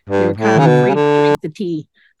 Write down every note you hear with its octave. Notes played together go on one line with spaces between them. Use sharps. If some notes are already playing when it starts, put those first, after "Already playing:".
G2
A2
C#3
B2
C#3
D3